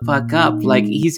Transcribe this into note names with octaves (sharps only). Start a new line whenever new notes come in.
A#2
D#4
G#3